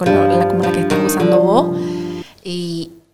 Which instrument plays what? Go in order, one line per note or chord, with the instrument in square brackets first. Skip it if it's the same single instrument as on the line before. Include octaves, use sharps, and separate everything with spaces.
[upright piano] G2 G3 [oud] F3
[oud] F3
D#3
[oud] D3 [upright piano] F3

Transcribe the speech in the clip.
la, como la que estás usando vos y,